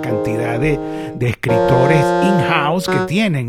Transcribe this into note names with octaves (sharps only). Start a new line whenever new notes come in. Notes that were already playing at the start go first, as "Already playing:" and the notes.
Already playing: D#3
G#4 C5
F3 A#4 C#5
F#3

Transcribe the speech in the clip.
cantidad de, de escritores in-house que tienen,